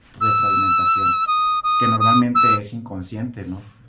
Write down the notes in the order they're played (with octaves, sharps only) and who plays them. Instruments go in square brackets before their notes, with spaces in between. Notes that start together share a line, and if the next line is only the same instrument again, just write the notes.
[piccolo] E6
D#6
D#6
D#6
E6